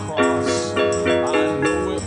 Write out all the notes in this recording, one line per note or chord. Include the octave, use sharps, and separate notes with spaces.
C4 F4 G#4 B4 D#5
C4 F4 G#4 B4 D#5
C4 F4 G#4 B4 D#5
C4 F4 G#4 B4 D#5
D#4 G#4 B4
D#4 G#4 B4